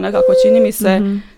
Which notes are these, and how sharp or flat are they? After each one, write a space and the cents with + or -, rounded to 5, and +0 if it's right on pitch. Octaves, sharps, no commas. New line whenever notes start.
C5 -25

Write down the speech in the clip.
Nekako čini mi se Mhm.